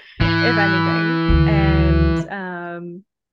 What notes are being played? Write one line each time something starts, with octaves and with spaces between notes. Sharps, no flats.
G#2 E3
D2 D#3